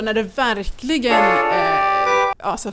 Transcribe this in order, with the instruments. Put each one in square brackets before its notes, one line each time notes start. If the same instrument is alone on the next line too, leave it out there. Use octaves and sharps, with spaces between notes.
[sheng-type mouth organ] D4 F4 G#4 A4 C#5
G4 D5
G4 B4 D6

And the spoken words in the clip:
när det verkligen eh, alltså